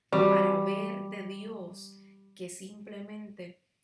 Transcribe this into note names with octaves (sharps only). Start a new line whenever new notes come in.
E3 G3 C4 F#4